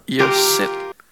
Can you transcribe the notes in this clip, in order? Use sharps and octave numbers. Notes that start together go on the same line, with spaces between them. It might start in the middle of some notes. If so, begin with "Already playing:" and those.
F4 G4 A#4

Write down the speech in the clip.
i os selv.